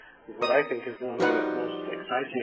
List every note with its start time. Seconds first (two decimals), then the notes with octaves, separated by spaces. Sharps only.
0.42 A#4 D#6
1.20 F3 G3 D#4 F#4 B4 F#5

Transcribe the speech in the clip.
what I think is one of the most exciting